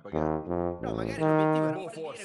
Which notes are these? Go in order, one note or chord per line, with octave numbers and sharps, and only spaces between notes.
D#2
F2
A1
D#3